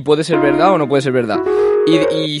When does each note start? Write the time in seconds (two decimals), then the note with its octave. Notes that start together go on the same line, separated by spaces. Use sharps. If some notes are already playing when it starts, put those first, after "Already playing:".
0.33 D#4 F4
1.34 E4 F#4
1.46 F#4 G#4
1.57 G#4 A#4
1.93 C#5
2.02 A#4 C5